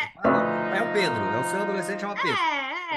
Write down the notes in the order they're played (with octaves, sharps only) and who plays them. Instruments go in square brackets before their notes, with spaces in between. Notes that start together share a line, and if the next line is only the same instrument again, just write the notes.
[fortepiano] D2 B4 C#6 [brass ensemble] F3 D#4